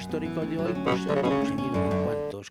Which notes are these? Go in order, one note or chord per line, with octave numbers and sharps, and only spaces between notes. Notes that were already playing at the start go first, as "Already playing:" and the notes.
Already playing: F#2
B3
E3
D2
F#3
A2
C#4
B2
F#3
D2 D3
C#3
B2 C#4
C#3
D2
C#4
F#2 D3
F#2